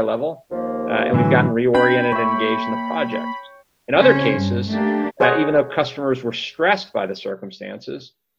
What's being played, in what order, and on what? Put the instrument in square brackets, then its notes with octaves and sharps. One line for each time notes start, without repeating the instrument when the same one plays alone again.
[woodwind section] D#2 F3 A#3
[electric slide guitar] A2 D3 F#3 [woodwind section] E3
[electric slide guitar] C4 D4 D5 [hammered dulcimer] G5 [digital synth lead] B5
[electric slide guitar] A#3 E5 [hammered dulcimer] C#5
[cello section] C#3 C4 C#4 C5 C#5
G2
A3 A#3 D4 G4
[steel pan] G#4 C5 C#5 D#5 F#5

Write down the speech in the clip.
level uh, and we've gotten reoriented and engaged in the project. In other cases, uh, even though customers were stressed by the circumstances,